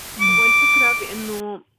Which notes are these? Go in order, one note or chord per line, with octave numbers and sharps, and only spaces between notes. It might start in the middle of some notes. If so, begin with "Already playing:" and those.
D6